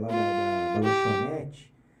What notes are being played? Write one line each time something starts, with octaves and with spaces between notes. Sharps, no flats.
F4
G4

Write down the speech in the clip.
lá da, da, da lanchonete.